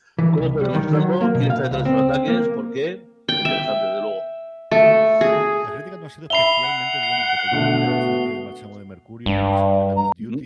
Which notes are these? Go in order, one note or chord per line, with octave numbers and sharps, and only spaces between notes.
E3
C2
G3
D#3
F#3
A#3
B2
F5
C#2
C4
A#3
G5
E5
A3
G#4
E5 B5 C7 F7 G7
F#5
C7
B2 D3 A3
A3 B3 F#4
G2
A#5